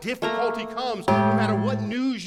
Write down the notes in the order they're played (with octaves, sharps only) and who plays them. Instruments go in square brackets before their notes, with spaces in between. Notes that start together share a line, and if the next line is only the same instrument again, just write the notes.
[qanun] A3 A#3 A#5
[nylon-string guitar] A2 [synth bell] G#3 [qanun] G4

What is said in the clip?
difficulty comes, no matter what news